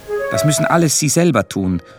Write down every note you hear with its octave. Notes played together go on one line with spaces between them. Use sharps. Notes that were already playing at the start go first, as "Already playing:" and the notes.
G#4
C#5
E5